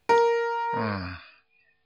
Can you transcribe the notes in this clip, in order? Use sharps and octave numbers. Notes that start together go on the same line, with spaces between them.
A#4